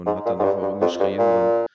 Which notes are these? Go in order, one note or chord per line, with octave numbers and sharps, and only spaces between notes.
G#2
A#2
G#2
G2
G2
F2
G2
A#2